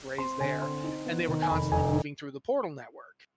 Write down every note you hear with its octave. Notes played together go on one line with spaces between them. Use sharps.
C4 C6
D3 G#5
C4 C6
D#4
B3
D#3
G#5
F1 B5
F1 G#5